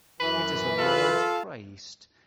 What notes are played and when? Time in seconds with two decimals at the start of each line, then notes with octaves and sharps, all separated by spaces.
0.20 F#2 E3 B4
0.78 F4 A4 F5